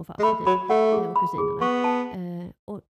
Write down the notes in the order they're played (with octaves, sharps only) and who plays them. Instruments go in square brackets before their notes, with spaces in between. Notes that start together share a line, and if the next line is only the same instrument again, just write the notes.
[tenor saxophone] G#3
[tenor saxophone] A3 [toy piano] B5
[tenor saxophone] F#3 [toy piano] B5
[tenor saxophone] A3 [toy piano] F#5
[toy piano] G#4
B5
G#4
[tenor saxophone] B3 [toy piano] C#6
[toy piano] A5